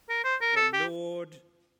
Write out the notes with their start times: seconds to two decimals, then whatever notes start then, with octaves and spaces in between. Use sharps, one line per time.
0.10 A#4
0.24 C5
0.41 A#4
0.56 A4
0.73 G4